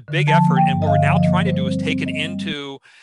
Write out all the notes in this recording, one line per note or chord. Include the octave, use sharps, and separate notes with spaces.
D3
F3 A5
A#3
G5
G2
D#5
D3 F5
F3
D#5
A#3
G3 C5
C4
C4
A#3 D#5
G3